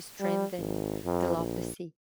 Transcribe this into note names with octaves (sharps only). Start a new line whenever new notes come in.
G3
G#1
F2
A#1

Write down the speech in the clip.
strengthen the law of the sea